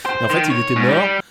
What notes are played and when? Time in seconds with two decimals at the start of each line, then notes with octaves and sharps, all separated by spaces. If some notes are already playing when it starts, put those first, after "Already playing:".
0.06 C5
0.30 D#3
0.50 C#5
0.76 G#2
0.88 G3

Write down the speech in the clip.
et en fait il était mort